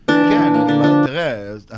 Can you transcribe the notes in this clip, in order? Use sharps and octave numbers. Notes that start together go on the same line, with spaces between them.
E3 D4
E3
E3
A#3
D3 D4
F3 D4